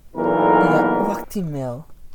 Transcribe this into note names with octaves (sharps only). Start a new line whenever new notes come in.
B1 E2 A#2 E3 A#4